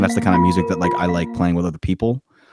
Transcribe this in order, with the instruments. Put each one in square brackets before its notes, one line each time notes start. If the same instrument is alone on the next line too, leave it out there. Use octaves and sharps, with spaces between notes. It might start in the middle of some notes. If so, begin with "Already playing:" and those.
Already playing: [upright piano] A#3
[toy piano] F5
F4
A#4
F4
F5